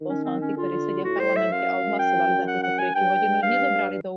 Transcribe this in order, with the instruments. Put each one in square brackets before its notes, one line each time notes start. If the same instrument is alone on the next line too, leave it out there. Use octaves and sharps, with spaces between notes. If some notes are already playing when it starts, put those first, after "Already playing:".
Already playing: [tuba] D#3
[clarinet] C#4
C4
C#4
[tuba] D3 [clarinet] F4
[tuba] A2 [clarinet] F#4
[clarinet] C5
E5
[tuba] F#2 [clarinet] F5
[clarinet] G5
F#5
F#5
G#5
[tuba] G2 [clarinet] G5
[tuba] G2 [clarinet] F5